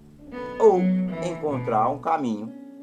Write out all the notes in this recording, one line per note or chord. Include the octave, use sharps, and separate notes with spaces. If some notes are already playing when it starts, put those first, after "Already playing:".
B3
F#3
E3
B2